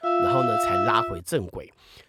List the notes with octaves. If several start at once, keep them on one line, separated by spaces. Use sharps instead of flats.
F4 E5 F5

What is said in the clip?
然后呢，才拉回正轨。